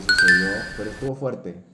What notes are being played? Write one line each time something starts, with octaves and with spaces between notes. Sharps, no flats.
F#6
G6
A6